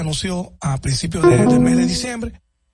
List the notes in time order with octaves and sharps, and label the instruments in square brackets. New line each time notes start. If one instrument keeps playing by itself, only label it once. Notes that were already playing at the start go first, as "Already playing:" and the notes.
[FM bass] F4
B2
G#3
B3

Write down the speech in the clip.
anunció a principios de- del mes de diciembre